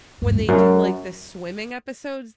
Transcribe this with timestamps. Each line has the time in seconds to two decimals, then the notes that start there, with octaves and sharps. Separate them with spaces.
0.22 G2
0.31 F#2
0.39 F2
0.48 F#2